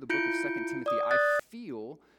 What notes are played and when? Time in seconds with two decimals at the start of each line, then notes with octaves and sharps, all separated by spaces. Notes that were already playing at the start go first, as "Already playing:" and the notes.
0.10 E4 F4 G6 C#7 D7
0.86 D5 D#6
1.11 D5 D#6 F#6 A6